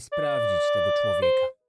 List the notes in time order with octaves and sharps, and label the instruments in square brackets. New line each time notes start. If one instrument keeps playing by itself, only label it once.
[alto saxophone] D5
C5